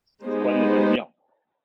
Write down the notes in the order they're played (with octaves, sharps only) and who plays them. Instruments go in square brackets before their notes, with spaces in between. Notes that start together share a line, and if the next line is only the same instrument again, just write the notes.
[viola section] G#3 B3 D#4 G4 C5